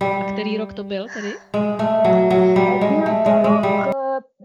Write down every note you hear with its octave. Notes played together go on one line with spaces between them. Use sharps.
G3
G#3
A3
F#3
F#3
G3
G#3
A3
G#3
G#3
G3